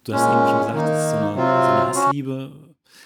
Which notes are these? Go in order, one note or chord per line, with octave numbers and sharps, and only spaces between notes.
A#2 G#3 C#4
D#3 A#3 D#4
C3 F#3 C4 F4
C#4 F#4